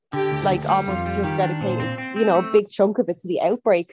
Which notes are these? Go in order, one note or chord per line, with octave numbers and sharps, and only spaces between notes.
D3 G4
D2
D2
G3
F2 F4
G3
D#3 G4
D4
A#2 C5
C4
C4
C4
A3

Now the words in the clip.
like almost just dedicated, you know, a big chunk of it to the outbreak.